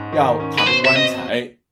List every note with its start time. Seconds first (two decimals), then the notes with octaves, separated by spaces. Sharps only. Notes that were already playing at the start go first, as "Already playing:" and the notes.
Already playing: G#2 G#3 C#4
0.12 D#3
0.40 C#4
0.59 B4
0.68 B2 C5
0.85 E5
0.95 C4 D#5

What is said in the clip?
要躺棺材。